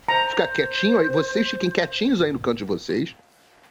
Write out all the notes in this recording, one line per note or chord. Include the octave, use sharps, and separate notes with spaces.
C5 A#5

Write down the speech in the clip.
fica quietinho aí. Vocês fiquem quietinhos aí no canto de vocês.